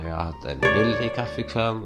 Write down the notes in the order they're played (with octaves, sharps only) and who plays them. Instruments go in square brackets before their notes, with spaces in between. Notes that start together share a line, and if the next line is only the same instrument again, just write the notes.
[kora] C#5 D5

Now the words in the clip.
Jeg har hatt en billig kaffekvern.